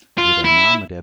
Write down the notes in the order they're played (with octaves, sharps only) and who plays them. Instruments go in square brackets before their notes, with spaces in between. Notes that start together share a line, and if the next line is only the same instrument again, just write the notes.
[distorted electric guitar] F4
E4